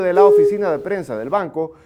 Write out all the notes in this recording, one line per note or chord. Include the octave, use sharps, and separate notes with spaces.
G#4